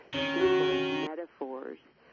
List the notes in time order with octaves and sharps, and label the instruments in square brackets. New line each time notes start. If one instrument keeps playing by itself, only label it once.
[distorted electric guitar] D#3 [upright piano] C#4
[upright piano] F#4
C#4